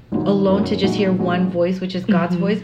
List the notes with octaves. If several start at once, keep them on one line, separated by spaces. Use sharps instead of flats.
G#1 G#2 F#3
F#2 D#3 F#3 C#4
A#1 A#2 G#3 D#4 F#4
A#1 A#2 G#3 C#4 F#4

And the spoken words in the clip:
alone to just hear one voice, which is God's Mhm. voice.